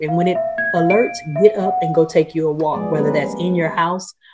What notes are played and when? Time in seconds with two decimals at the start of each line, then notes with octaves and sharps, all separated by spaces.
0.08 F5
0.35 E5
0.58 G#6
0.77 F5
0.90 D7
1.36 E5
1.61 F#5
2.73 F3 G#3 B3 G#4 D5
2.96 G3 A#3 C4 C#4 A#4 B4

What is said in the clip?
And when it alerts, get up and go take you a walk, whether that's in your house